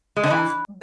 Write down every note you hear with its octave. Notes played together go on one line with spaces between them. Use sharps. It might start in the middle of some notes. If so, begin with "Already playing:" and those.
G#3
D3
E3